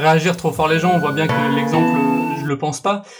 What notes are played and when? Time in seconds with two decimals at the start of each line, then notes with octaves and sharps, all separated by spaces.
0.68 G#2 F#6
1.29 C#3 A#3 A4 B4
1.74 E3 B3 A5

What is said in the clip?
réagir trop fort les gens. On voit bien que l'exemple, euh, je le pense pas,